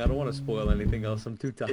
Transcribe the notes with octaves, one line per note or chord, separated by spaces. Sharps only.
C#3
G3 A#3
A2 A3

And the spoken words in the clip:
I don't want to spoil anything else. I'm too tired.